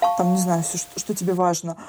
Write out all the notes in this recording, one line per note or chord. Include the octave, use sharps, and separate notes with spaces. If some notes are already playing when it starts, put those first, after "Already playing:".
F5 A5 C#6